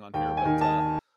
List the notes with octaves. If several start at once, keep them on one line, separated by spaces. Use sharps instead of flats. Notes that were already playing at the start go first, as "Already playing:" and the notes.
D#2 G5
G#5
D#3
A5